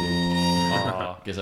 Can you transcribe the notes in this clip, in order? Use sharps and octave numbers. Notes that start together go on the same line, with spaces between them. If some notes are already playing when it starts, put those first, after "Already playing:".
Already playing: F2 A#5
A#5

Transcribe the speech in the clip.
tüüp, kes